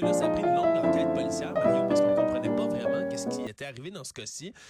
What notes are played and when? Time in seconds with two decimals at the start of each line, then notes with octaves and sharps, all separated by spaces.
0.02 A#2 F3 G#3 D4 D5
0.22 D#4 D#5
0.43 F4 F5
0.63 E4 E5
0.83 F#2 D3 F3 A3 C4 E4 E5
1.56 D#5
1.64 B2 G3 B3 E4 E5
1.90 D4 D5
2.09 D5
2.17 D#4 D#5
2.44 A#2 G3 A#3 D4 D5
2.85 C#4 C#5
3.26 B2 G#3 B3